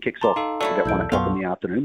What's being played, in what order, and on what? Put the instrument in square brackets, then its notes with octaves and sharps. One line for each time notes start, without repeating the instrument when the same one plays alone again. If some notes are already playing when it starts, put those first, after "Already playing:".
[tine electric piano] A5 [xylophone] A#5 C6 D6
[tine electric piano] D#4 A4 [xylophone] F5
[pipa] F#3 A3 E4 [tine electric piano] A4 [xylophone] D5
[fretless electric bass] B1 E2 [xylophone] E6 G6 D7
[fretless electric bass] B1 F#2 B3 [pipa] F3 F5 [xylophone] F#5 C6 C#6